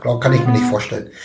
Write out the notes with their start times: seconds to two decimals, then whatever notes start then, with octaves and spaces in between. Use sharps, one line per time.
0.24 F4
0.35 F4
0.46 B3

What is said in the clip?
Glaub, kann ich mir nicht vorstellen.